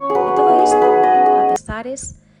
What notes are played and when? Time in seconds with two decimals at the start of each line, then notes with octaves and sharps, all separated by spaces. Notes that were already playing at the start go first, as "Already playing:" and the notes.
Already playing: C#4 C#5
0.10 G#4
0.15 F#3 B4
0.37 G#4
0.48 B3 D#4
0.59 G#4
0.71 G#4
0.81 F#3 B4
1.03 D#5
1.14 C#4
1.26 G#4